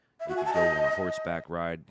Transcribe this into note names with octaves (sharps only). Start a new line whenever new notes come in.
E5
F#4
G#5
A5
D#5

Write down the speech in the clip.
You could go on a horseback ride.